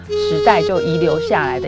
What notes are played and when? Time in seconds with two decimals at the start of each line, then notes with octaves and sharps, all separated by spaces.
0.09 G#4
0.74 A#4
1.28 G#4
1.39 F#4